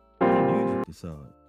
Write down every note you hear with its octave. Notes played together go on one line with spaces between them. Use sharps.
A#2 G3 C4 F4